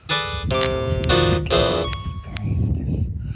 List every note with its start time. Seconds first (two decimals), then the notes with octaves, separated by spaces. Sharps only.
0.09 G#4 A4 B4 D5 G#5
0.51 C3 D6
1.09 D#3 F3 D4 F#4
1.51 A#1 E2 E3 C5
1.84 C#6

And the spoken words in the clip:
for those who did not get to experience this,